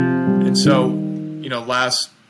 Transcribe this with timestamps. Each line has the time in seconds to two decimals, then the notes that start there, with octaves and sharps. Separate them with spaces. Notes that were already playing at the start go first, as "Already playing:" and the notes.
Already playing: C3 F3
0.27 G3
0.65 D#3